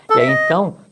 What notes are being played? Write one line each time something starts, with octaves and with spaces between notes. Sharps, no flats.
A4
E5
D#5